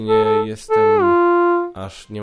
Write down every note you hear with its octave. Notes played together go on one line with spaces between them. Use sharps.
A4
A4
A4
F4